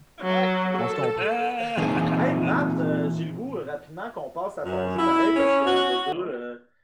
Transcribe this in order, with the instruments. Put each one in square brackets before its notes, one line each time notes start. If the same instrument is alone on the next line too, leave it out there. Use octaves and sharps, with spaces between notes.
[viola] F#3
A4
[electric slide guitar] A#2 E3 C4 D#4 G#4
[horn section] F#2
E4
C#4
F#4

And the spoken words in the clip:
Ouais, on se comprend. Hey Matt, euh, j'ai le goût euh, rapidement qu'on passe à ton jeu pareil parce qu'on a deux, euh,